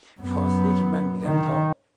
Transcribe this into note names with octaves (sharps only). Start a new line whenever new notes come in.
F#2 B3
D#3